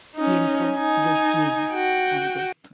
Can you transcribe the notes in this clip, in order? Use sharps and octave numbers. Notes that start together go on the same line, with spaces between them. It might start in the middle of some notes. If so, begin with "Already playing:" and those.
C#4 D#4
D#4 G#5
F#4 G5